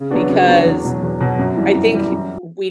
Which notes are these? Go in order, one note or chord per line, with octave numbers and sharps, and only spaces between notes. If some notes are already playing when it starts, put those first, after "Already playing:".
Already playing: C#3
F#3 B3 D4 F#4
C#3
F#3 B3 D4 F#4
E2
B2 F#3
E2
B2 F#3
F#2
E3 G3
F#2
E3 G3
F#2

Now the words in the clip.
because I think we